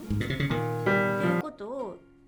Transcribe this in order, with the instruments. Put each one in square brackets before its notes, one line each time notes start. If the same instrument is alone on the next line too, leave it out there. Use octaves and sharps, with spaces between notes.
[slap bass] G#2
A#2
C3
C#3
[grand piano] A#2 [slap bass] D#3
[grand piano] G3
F3